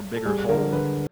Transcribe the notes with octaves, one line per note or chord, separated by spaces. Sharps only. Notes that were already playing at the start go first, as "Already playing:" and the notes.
A4
G3 G#4
D3 A#4
D3 B4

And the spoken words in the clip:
bigger hole